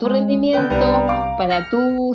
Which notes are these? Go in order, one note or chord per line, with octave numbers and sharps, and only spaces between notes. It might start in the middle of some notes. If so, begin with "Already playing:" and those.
G#3
D3 B3 G5 G6
C2 G3 B3 D4 A#5
F5 D6
F6 A#6 C#7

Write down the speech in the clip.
tu rendimiento, para tu